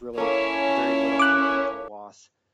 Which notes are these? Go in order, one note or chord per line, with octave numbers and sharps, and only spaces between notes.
A#3 C#4 E4 A4 C#5
D6 F#6